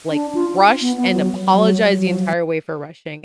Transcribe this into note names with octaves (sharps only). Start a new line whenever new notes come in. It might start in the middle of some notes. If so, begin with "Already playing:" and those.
D4
F4
B3
B3
F#3
F#3
F#3
F#3
F#3
F3
F#3